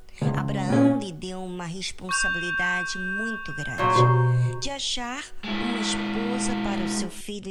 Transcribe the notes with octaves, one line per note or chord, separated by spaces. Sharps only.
C#2
A#2 C#4
C#6 G6 F7
A#2 F#3
B2 F#4 G4 C5 A#5
G#3 E4